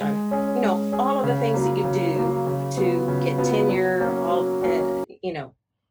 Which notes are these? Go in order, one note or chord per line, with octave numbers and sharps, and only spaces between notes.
G#3
C#4 G#4
G#3
C#4 G#4
C#3
F#3 A#3
C#3
F#3 A#3
C#3
F#3 B3 F4
C#3
F#3 B3 F4
F#3
A#3 C#4 F#4
F#3
A#3 C#4 F#4